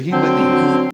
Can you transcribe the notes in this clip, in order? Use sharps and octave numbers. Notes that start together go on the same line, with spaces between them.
D3 F#3 C4